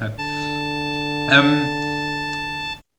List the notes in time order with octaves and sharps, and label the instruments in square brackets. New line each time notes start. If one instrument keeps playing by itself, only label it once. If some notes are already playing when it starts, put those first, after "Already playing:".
[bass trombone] D3 [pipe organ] A5